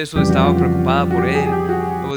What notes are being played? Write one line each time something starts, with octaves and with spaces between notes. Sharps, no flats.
F2 C#3 E3 G3 G4
F#4
F4
F#4
F#4
G4
G#4
G#4
G4
F#4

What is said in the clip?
eso, estaba preocupada por él. Luego